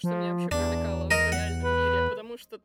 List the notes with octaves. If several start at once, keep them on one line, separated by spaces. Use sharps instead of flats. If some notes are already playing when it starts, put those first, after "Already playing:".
F3
E2 D4
A#4 D#5
F#5
B4